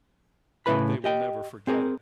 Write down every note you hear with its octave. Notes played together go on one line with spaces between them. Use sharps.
A2 C#3 F#3 E4 B4 B5
G4 D#5 G5
C4 G#4 A#4